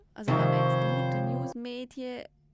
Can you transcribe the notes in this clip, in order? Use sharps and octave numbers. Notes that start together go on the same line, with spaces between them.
F2 C3 D#3 F3 G3 C5 C#5